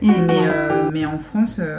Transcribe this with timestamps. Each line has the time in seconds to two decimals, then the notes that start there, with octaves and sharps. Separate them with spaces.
0.09 F#4
0.29 F#4
0.50 E4
0.70 E3 G4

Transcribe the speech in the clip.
Mm, mais, ouais. mais en France,